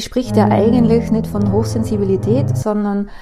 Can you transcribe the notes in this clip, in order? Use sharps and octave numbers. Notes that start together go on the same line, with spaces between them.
A2 G#3
E2
E2
F2 A2
A#2
G#2 C3